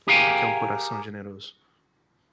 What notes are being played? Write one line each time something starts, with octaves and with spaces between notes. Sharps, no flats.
G4 G#4 A#4 F5 G5 G#5